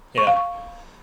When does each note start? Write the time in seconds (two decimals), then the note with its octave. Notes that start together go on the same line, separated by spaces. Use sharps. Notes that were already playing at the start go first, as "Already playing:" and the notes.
0.18 C#6
0.27 F5
0.36 C#6